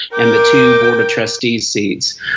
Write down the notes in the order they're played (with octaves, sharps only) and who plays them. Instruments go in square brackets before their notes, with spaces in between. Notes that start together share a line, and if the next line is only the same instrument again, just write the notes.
[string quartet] A#4 D6 [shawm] G5